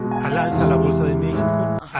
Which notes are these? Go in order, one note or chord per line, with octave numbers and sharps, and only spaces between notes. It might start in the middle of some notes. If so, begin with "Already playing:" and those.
Already playing: B2 G#3
G#5
F5
E2 C3 E3 G#3
A2 E3 G#3